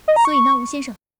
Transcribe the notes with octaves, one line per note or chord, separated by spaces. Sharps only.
D#5
A#5
C#6